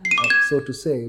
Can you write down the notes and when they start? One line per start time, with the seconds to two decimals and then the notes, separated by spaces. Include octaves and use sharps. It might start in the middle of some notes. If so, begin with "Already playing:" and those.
0.05 C7
0.11 D#7
0.18 D6
0.24 E7
0.30 G#6